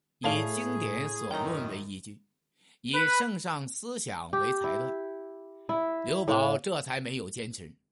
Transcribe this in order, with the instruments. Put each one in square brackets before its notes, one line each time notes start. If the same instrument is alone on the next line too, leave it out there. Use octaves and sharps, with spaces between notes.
[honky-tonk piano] A2 C7 F7 [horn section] G#4 [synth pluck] D5 F5 A5
[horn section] F#2 D#3 [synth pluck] G5 A#5
[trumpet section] B4
[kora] G4
E4
E4
A2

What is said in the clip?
以经典所论为依据，以圣上思想为裁断。”刘宝这才没有坚持。